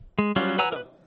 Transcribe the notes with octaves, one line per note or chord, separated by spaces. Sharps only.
G#3
F#3 G3 C#4 F4
B4 F#5 G#5 A#5 E6
A#4 B4